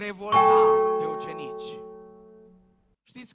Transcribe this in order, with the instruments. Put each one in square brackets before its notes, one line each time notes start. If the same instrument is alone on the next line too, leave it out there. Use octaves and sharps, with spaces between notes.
[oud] F#3 A3 A4 [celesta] G5 G#5 C#6